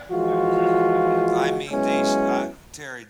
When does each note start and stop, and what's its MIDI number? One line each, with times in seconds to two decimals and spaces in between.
0.11 1.64 52
0.11 1.64 53
0.11 1.64 56
0.11 1.64 65
0.11 1.64 66
1.72 2.49 54
1.72 2.49 56
1.72 2.49 59
1.72 2.49 61
1.72 2.49 64